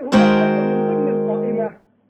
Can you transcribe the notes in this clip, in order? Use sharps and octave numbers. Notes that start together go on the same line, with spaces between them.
D#3 G#3 F#4 A#4 C5 G5